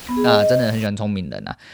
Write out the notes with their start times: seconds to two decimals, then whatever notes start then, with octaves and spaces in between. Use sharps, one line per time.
0.09 B3
0.17 G#4
0.25 D#5